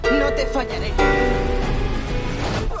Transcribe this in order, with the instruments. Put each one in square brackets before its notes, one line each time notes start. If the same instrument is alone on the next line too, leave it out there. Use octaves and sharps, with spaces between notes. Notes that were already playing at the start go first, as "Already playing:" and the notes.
[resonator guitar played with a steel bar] A3 G4 A#4
D4 F#4 G4 A#4 B4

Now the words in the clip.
No te fallaré.